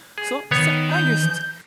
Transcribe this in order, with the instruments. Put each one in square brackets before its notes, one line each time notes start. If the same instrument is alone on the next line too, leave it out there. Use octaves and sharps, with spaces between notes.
[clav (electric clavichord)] G#4
[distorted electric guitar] D#3 [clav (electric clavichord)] B3 C#5
[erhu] G6